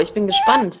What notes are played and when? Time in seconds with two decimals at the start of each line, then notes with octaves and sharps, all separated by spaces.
0.31 G5
0.43 A5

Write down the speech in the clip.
ich bin gespannt.